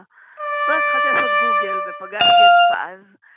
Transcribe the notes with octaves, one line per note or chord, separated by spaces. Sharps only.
D5
F5